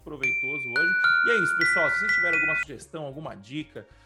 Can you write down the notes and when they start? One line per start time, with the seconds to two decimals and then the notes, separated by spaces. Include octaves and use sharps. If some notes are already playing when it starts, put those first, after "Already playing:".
0.24 D7
0.76 F#6
1.04 F6
1.61 B6
2.09 B6
2.33 D#7